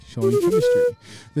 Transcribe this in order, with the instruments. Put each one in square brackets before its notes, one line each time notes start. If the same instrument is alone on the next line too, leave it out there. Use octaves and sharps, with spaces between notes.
[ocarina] G4
G#4
F4
A4
B4